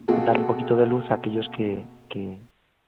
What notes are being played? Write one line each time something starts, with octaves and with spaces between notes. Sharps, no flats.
B2 A#3 C4 F#4 G#4 A4